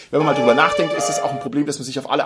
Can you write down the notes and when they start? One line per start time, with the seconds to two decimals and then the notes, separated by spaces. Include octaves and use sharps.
0.20 A4 D5 G#5
0.94 G#4 D#5 F5